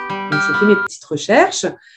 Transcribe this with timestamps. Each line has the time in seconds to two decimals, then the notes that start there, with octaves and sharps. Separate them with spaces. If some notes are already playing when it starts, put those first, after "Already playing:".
Already playing: B3 G4
0.10 G3
0.32 G4 F6
0.54 B3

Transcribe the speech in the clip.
Donc j'ai fait mes petites recherches